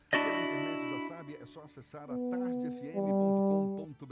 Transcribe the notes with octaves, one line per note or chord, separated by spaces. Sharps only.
D4 E4 F#4 D5 D#5
B3
G3